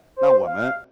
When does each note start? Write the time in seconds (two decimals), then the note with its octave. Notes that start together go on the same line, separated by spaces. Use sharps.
0.16 C5
0.46 F5